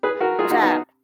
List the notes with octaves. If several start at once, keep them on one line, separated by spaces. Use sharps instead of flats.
G#4 B4
F#4 A#4
F4 G#4
D#4 F#4
B3 D#4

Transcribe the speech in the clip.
o sea,